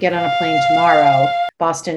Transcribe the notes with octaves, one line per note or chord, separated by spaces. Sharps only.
F5